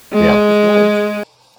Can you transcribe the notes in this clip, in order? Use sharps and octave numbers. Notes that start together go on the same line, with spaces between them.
G#3